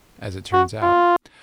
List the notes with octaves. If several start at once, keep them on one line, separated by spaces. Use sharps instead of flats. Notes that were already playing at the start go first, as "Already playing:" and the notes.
F#4
F4